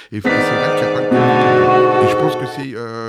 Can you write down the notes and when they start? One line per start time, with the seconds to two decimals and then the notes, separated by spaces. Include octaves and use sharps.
0.25 G#2 D#3 B3 D5 B6
1.11 B2 D3 A3 F#4
1.89 A4